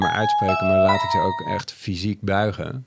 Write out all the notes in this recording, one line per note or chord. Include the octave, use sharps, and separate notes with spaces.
G#5
E5
B5
A#5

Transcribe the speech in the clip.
maar uitspreken, maar laat ik ze ook echt fysiek buigen.